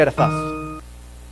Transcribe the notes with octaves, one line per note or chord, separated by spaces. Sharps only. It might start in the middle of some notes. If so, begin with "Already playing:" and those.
D#3 D#6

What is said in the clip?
era fácil?